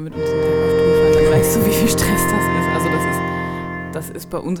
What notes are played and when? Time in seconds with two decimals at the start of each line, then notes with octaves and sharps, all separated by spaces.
0.14 F2 C3 D#3 A#4
2.01 F4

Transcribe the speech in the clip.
mit uns einen Tag auf Tour fahren, dann weißt du, wie viel Stress das ist. Also das ist, das ist bei uns